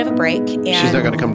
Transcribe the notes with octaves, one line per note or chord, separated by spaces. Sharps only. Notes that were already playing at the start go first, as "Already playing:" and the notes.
Already playing: D#4 E4
B3
G#3
G#3
E3
D#3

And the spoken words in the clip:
of a break, and She's not going to come